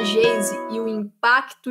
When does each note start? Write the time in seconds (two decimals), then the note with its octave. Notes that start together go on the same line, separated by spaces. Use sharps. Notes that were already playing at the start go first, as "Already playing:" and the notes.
Already playing: F#3 E4 D#5
0.24 B3 E4 C#5